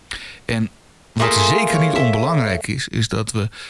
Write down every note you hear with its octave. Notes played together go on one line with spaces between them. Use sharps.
A3 A#3 F4 G#4 A#4 E5
C#5
E5